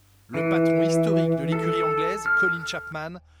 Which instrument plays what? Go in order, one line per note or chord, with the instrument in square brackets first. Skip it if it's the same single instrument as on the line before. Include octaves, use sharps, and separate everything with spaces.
[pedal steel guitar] E3
A4
F6